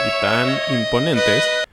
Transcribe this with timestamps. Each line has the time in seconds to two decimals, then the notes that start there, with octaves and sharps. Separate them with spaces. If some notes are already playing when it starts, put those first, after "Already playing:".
Already playing: C#5 E5
0.45 D#5
1.15 B4 D#5